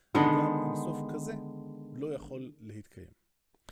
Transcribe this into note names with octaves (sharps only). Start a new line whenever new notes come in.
D3 D#3 G#3 B3